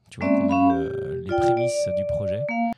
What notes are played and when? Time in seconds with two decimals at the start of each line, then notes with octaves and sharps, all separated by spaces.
0.21 G#3 A#3 C4 C#4 D5 E5
0.49 C#4 F5 B5
0.70 G4
1.29 F4 D5 G5
1.57 D5
2.49 A#3 F5